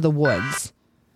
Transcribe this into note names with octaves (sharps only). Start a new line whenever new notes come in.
C4 E4 G4 F#6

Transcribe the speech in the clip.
the woods